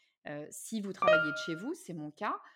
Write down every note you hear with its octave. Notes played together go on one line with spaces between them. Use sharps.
D6
D#5
F6